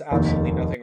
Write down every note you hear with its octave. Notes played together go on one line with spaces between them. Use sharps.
F1 D#2 D#3 A#3 D#4